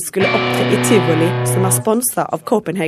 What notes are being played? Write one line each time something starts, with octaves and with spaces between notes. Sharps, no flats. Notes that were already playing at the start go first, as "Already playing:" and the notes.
B2 D5